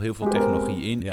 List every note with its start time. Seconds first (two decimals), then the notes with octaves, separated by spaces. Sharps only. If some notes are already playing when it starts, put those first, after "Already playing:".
0.22 G#3
0.26 G4
0.31 B3
0.35 A#4
0.40 C4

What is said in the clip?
heel veel technologie in. Ja.